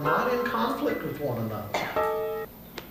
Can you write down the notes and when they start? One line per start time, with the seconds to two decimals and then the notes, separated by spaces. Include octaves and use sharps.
0.03 G#4 B4 C6 E6 F6 G6
0.89 B6
1.96 A4 D#5 G#5 D6 E6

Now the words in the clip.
not in conflict with one another.